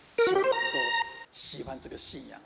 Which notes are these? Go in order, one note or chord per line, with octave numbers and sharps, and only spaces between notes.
A#4
F#4
G4
C5
A#5